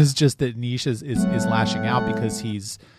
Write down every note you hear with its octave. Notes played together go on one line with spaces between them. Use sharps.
A2 F#3 G#3 A3 B3 F#5